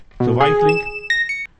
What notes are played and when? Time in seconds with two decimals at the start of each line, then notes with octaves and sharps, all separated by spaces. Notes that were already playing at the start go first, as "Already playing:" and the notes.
0.20 B2
0.40 G#4
0.69 E7
1.10 A#6
1.29 C#7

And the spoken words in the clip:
so Weichling?